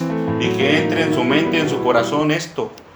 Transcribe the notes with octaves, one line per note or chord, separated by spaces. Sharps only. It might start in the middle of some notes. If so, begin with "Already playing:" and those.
Already playing: E3 C4
A3
A2
F#3
A#3
D#4
F#3
E4
G3
B3
B2
E4
G3